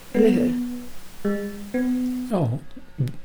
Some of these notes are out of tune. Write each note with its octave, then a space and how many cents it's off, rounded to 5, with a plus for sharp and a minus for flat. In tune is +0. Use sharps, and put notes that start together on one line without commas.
B3 -10
G#3 -40
B3 +30